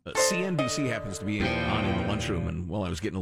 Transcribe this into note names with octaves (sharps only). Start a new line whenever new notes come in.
D3 A4 C5 D#5
D#5
D#2 A#2 E3 F3 G5